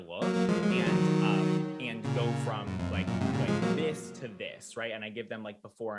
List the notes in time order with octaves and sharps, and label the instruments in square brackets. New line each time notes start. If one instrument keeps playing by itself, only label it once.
[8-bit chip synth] F#3 A#3
F#3 A#3
F3 G#3
G#3
F#3
F3
D#3 F#3
A#2 C#3
F#2
F2
F#2
F#2 A#2
G#2 C3
A#2 C#3
F3 G#3
F#3 A#3